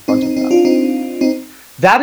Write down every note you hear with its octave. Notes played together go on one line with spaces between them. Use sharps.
C4 D#4
C4 D#4
C4 D#4
D4 F4
C4 D#4
C4 D#4